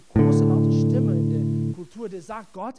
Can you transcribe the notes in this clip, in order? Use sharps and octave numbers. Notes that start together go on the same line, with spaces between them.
A2 D3